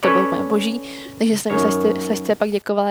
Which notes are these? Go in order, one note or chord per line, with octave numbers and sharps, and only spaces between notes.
C#4 A4 B4 C#5 D5
F#2 D#3 C#5